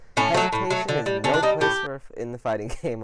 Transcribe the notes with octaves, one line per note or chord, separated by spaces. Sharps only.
A2 C#4
F#3 A3
A2
F#3 A3
D3
G3
D3 C#4
D4
G3 D#4
A2 G4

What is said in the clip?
Hesitation is no place for in the fighting game.